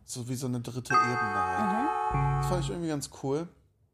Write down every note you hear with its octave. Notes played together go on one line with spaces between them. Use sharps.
F#4 A4 G#5 D#6 G6
G#1 C#3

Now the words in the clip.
so wie so eine dritte Ebene halt. Das fand ich irgendwie ganz cool